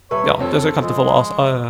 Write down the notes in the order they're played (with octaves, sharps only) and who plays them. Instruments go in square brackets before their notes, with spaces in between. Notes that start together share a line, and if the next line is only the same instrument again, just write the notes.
[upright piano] D#1 B4 E5 [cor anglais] C#5
[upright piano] F2 C4 C#5 [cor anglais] A4
[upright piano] F3 [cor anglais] G#3